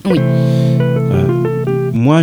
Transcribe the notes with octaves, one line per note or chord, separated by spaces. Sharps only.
B4
C3 E3 A3 C5
B4
A4
G4
F4
A4
G4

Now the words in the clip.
Oui. Euh, moi,